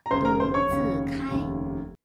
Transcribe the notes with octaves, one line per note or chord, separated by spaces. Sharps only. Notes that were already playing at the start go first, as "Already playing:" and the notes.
A#5
F1 D#2 C#3 C5 C6
A#4 A#5
C5 C6
C#5 C#6
F1 D#2 C#3
F1 D#2 C#3